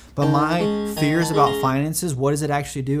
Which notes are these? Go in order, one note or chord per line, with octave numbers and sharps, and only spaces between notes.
D#3 G5 A5
G#3 C#4
D#3 G#5 A#5
A5 B5
G#3 C#4
A#5 C6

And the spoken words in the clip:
But my fears about finances, what does it actually do?